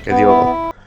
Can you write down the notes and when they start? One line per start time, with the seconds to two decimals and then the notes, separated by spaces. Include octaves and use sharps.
0.10 B3
0.28 E4
0.45 E4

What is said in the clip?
que dio,